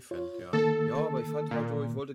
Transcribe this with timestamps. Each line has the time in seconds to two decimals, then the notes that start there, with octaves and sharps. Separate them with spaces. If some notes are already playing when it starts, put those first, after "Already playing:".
0.11 F4 C#5
0.53 D#3 A#3 A4 A6
1.51 A#2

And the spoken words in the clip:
fände, ja. Ja, aber ich fand halt so, ich wollte